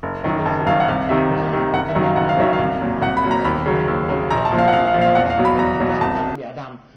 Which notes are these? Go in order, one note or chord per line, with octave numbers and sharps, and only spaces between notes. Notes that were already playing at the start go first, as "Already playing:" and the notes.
F#1
F#2 D#3
F#1 A5
F#2 D#3 F5
F#5
C2 F5
C3 D#3 E5
C2
C3 D#3
F#1 F#5
E5
F#2 D#3 F#3
F5
F#1 F#5
F5
F#2 D#3 F#3 E5
F5
C2
A#2 F#3
C2 F#5
B5
A#2 F#3
A#5
D#2 B5
C#3 F#3
D#2
C#3 F#3
A#1 A#5
A5
A#2 F3
F5
F#5
A#1 F5
F5
A#2 F3
F5
E2 F#5
F5
B2 F#3
B5
E2 A#5
B2 F#3
C2 A5